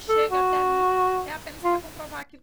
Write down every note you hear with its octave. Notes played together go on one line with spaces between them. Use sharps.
A4
F#4
F4